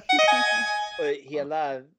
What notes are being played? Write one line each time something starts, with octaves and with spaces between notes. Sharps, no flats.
F#5
D#5
G#5